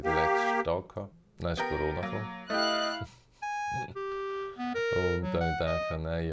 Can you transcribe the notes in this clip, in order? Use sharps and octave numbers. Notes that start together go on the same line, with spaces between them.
A#3 G4
B3 G4 A#4
F#3 A#3
A3 E4 G4 D#5 F5 F#6
G#5
G4
B3
A#4
F#3
F#5
D#5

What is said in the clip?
ich den letzten Tag gehabt. Dann ist Corona und dann dachte ich, nein,